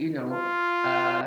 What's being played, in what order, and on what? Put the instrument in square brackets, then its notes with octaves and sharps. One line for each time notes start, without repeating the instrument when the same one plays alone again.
[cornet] F4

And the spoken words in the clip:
you know, uh,